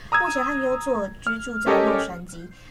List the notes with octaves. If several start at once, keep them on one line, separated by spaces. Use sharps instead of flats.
A#5 D#6 E6 G#6
F6
C#4 G4 A4 A#4 C#5 D#5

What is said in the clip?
目前和优作居住在洛杉矶，